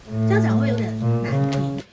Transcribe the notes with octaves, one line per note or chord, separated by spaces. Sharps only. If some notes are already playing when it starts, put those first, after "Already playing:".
A2
A#2
C#3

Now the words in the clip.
这样讲会有点难听，